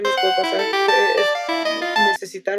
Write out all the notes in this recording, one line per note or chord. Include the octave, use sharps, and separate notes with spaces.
C5
F#5
E4
A4
G4
A5
D5
F5
E4
D#5
F4
A5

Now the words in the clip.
nos puede pasar de necesitar